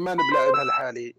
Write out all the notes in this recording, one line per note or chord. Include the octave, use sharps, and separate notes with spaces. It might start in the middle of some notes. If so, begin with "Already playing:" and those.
B5
C5
E6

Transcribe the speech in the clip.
ما بلاعبها لحالي